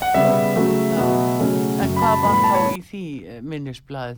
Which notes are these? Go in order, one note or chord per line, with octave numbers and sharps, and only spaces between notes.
F#5
C#3 G3 B3 E5
C#3 F#3 A3
B2 F#3 B3
C#3 F#3 A3 C#4
F#2 C#3 F#3
B5
A5
A2 G3 B3 B5
B5
A5
C#5